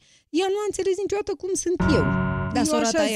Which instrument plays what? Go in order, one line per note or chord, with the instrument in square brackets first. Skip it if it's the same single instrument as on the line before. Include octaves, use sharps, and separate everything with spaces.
[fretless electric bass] G#1 C#2 [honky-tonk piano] F#2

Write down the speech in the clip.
ea nu a înțeles niciodată cum sunt eu. Da, eu sora ta zic.